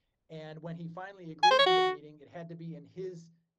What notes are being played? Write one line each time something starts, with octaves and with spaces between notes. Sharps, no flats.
G#5
C5
C#5
F#4